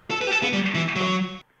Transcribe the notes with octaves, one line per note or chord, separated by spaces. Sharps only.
A4
B4
G4
A4
B3
G3
E3
F#3